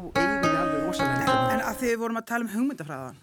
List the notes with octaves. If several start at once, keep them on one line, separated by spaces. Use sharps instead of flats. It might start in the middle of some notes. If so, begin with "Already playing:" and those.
C#4
D#4
C#4
C4